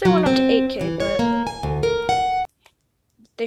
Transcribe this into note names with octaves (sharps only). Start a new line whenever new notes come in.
F#3
C4
E3
C#5
A#3
G#5
D2
A#4
F#5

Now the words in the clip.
they went up to 8k, but they